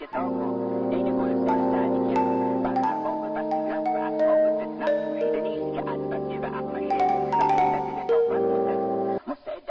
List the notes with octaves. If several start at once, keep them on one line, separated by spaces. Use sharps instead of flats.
A#2 G3 C4 F#4 A#4 A5
A5
A5
G5
D#3 A3 D#4 A4 A5
G5
F#5
D#5
D5
A#4
D2 D3 G3 C4 G4
G5
F#5
G5
A#5
A5
G5
F#5
A#4
A2 G3 C4 G4